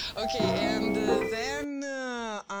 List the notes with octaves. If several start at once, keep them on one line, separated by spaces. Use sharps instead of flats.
E5 G5
B1 F#2 E5
C2 E5 F5 C#7
G#4 C#7
G4 A4 A#4 C5
B6 D7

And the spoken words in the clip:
Okay, and uh, then uh,